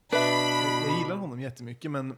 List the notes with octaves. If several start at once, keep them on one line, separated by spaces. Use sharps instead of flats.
B2 D4 B4 E5 B5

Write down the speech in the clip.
jag, gillar honom jättemycket, men